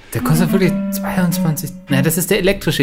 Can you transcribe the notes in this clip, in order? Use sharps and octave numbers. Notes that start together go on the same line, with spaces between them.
B3
A#3
A3
G3
F#3
F#3